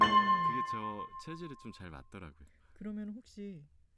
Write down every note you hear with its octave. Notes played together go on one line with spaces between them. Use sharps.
C6 A6 F#7